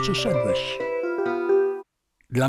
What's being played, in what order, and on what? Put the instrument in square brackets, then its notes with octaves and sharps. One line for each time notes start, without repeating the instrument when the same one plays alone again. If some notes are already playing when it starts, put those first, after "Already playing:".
Already playing: [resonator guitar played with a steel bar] C3
[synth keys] D5
C5
[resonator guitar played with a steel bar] E4 [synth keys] D5
[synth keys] C5
[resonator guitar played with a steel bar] E4 [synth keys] B4
[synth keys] F4
G4
[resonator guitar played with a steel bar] B3 [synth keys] F4
[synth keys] G4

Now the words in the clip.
czy szedłeś. Dla